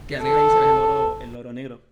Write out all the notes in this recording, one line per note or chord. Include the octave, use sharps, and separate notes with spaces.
A4